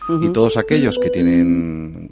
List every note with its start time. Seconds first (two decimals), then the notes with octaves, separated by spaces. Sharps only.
0.02 D#6
0.42 A4
0.71 B3
0.97 B4
1.18 C4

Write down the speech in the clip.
y todos aquellos que tienen